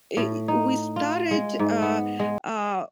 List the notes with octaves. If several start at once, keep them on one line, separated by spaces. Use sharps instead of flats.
A2
D#4
F4
G#3
G#2
B3
G#3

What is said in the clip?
it, we started uh, uh,